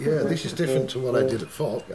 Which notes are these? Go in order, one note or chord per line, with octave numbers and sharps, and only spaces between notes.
C#3
C3
C3